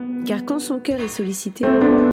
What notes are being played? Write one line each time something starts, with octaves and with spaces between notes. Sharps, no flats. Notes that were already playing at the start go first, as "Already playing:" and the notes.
Already playing: B3
A3 C4
B3 D4